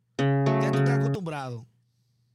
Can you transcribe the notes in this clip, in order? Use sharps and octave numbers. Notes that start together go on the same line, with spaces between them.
C#3
F#3 A3
C#3